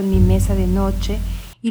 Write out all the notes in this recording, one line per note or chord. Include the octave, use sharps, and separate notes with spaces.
G1 F2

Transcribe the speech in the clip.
en mi mesa de noche y